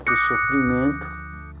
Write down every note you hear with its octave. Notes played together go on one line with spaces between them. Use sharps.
D6 D#6 F#6 G6 A#6 C#7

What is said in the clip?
para o sofrimento